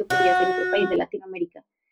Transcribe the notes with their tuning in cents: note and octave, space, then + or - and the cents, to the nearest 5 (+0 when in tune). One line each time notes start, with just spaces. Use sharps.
F#4 -15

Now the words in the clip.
o podría ser otro país de Latinoamérica.